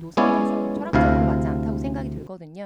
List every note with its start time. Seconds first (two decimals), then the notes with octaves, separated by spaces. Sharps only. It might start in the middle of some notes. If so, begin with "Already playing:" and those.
0.17 G#3 B3 C#4 E4 C#5 D5
0.93 D2 C3 E4 F5